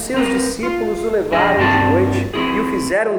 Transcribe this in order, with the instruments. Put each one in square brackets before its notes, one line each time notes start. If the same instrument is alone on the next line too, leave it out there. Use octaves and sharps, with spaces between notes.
[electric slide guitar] C4 A#4 B4
F4
F2 D4 G#4 D#5 G#5
G2 A#3 C4 D4 F#4 A5
C4 E4 G#4